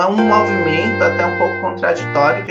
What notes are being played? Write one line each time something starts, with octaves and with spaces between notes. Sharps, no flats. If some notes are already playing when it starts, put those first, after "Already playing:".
G2 F4 A#4 C5 G5
A#2 D4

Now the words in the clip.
é um movimento até um pouco contraditório que